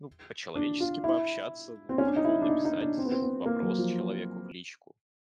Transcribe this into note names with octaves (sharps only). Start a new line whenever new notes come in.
D4
F4
E4
C4
C#4
D4
D#4
E4
D4
D#4
D#4
D4
C4
B3
C4
B3
A#3
F#3
F3